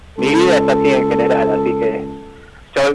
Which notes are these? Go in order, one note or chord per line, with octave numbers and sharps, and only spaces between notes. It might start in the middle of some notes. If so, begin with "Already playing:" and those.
C#2 A4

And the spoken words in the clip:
Mi vida es así en general, así que yo